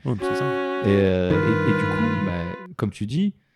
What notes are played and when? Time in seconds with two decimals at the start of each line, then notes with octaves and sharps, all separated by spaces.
0.20 C#4 F#4
1.30 G2 D#3 F4 A#4 B4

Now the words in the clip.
Ouais, c'est ça. Et, et, et du coup, bah, comme tu dis,